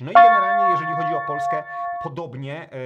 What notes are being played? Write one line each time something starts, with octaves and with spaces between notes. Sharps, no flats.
F5 C#6 A6